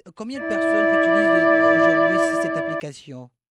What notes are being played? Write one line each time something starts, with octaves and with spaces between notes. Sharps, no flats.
E4 D5